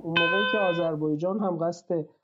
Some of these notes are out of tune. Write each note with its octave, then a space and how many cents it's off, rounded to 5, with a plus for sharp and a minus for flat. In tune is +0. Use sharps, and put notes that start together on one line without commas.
C5 -45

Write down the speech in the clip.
اون موقعی که آذربایجان هم قصد